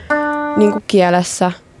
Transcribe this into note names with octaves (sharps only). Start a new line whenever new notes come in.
D4